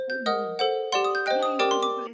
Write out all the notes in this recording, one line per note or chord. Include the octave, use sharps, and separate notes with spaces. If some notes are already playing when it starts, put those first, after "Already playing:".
Already playing: C5
G6
A#4 D#5 F#5 D#6
A4 C5 F#5
G4 D5 F#5 C6
D#6
G6
C5 D#5 G5 F#6
D#6
G4 A#4 D5 G5 D6
C6
D6